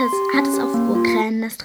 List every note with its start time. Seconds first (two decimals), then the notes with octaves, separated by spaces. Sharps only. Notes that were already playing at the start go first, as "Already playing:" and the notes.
Already playing: C6
0.13 G4
0.34 C#4
0.54 G4
0.74 A#3
0.95 F4